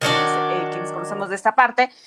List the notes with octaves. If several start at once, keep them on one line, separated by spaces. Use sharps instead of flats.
D#3 F#3 D4 D5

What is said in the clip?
Quienes, eh, quienes conocemos de esta parte.